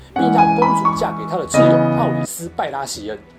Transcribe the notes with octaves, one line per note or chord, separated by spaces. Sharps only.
E3 G#3 C#4 F#5
G#5
B5
C#6
C#3 E3 B3 D#5